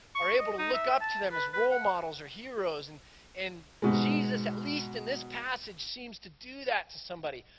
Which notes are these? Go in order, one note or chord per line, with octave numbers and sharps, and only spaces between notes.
C#6
D#5
D#4
E5
A5
B4
B4
F#5
G#2 B2 G#3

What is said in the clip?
are able to look up to them as role models or heroes. And and Jesus, at least in this passage, seems to do that to somebody.